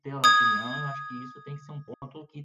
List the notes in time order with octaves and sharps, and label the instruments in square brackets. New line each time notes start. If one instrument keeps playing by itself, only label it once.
[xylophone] D#6 G#6